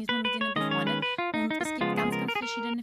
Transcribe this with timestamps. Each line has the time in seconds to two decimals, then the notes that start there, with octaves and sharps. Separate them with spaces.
0.09 B4
0.25 B4
0.41 C#5
0.56 D#3 G#3 C#4 D#5
0.71 C#5
0.87 B4
1.02 B4
1.18 F4
1.34 D#4
1.51 D#4
1.61 F4
1.65 D#4
1.81 C#3 F3 G#3 B3 F4
1.97 G#4
2.12 A#4
2.28 A#4
2.35 G#4
2.42 A#4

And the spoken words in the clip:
ist man mit ihnen befreundet. Und es gibt ganz, ganz verschiedene,